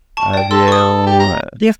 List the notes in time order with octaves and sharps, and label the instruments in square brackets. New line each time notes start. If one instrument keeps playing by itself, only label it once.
[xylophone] A5 C#6
D5 G5
[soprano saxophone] A4 [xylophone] C6 E6
[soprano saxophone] A4 [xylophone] C#6 D#6
[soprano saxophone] G4
A#5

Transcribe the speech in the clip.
a Diego.